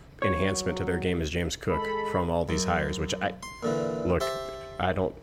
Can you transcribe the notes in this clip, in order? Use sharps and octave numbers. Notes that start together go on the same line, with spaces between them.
F#3 C#5
G#3 A4 B5
F#2
C6
A#2 D3 E3
G4 C5 E5 A5